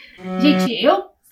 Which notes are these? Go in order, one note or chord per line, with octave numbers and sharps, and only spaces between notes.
F#3